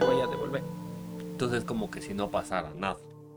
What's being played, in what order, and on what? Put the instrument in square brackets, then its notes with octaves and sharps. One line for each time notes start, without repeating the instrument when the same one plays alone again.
[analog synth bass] F3 [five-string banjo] B4